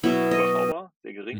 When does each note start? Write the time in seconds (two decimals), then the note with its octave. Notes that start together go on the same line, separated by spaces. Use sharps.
0.04 B2 F#3 B3 E4
0.31 D#5